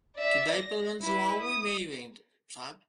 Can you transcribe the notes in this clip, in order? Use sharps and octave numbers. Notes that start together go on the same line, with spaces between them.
D5 E5
A#6
E4 B4
D#6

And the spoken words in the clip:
que daí pelo menos um álbum e meio ainda, sabe?